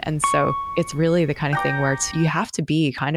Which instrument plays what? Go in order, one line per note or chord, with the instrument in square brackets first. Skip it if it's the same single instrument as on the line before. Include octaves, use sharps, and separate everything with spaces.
[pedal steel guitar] C#6
[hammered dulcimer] G5 A#5 D6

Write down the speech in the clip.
And so it's really the kind of thing where it's you have to be kind